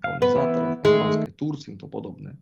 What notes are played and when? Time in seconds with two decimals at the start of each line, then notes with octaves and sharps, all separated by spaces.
0.04 F5
0.22 B3 B4
0.35 E3 B3 E4
0.85 D#3 G#3 A3